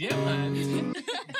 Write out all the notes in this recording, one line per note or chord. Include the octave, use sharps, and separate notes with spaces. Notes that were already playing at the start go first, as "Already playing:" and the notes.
C#3 G4 D5 D#5
F#2
B3 D4